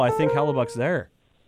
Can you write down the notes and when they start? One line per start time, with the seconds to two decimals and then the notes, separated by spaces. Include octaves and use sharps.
0.09 A4
0.23 C5
0.26 A#4